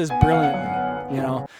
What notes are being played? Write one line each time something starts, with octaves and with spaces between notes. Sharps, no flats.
B3 G#5
F#5
D3 F5
F#5
F#2
B3
B3
C#3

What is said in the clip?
as brilliantly you know?